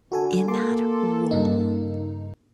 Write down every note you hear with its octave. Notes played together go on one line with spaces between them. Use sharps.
D3 F#4 A4 G#5
A#3 A4 A5 C6 D6
G2 C#3 D#4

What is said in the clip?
in that role.